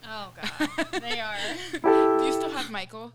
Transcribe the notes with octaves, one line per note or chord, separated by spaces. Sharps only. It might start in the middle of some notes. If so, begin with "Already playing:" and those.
E4 G4 A4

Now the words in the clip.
Oh god, they are. Do you still have Michael?